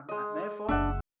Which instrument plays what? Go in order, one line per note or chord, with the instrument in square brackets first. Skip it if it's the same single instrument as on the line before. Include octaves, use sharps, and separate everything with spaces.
[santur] G#3 D#5
[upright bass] F#1 E3 [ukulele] D4 [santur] E5 F#5